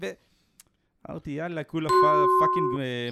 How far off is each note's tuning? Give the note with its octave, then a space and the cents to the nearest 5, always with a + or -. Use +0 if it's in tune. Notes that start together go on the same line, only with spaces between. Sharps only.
F#4 +0 C6 +0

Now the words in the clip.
ו... אמרתי, יאללה, כולה fucking אה,